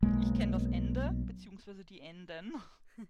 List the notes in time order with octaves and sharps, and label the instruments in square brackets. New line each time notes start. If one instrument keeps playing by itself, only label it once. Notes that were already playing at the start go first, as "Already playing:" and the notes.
[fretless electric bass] B1 G#3 A#3